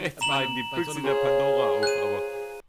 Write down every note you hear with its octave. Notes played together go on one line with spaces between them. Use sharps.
A#5 E7 F#7
C#4 F4 G#4 C5
F#6 D#7